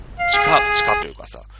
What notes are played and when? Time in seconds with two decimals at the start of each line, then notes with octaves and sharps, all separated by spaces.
0.19 F5
0.33 G#4